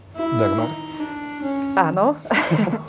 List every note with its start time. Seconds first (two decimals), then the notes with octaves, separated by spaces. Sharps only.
0.16 E4
0.58 D#4
1.00 D4
1.42 C#4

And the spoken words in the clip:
Dagmar? Áno.